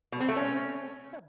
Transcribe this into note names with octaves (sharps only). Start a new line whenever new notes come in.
B2
C4
A3
C#4